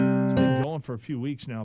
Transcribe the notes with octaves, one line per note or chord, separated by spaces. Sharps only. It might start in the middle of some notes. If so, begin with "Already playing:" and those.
Already playing: C3 G3
C4